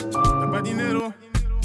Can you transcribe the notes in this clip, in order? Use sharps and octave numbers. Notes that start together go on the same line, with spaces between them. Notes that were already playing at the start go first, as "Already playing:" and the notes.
Already playing: A2
C#3 D6
G3
C#4